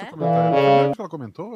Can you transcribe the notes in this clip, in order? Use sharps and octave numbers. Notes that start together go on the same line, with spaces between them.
E3 A4 D5 F5
C#3 A4 D5 F5